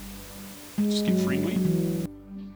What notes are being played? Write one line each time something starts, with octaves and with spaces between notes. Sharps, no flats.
G#3
F#3
F#3
E3